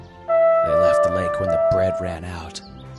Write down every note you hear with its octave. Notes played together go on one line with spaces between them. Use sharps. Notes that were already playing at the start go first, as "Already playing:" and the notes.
E5
D5
D5
E5